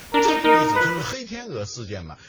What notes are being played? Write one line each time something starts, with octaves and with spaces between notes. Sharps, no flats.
D4 A#4
D#4
D#4 A#4
B4